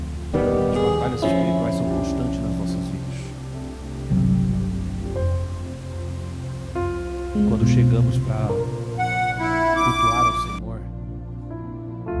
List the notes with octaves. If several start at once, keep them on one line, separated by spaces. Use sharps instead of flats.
D#1 D#3 G3 B3
G#4
F3 C#4 E4
G1 C3 F#3
G#3
B2
C3
A#4
F#5
E4
D6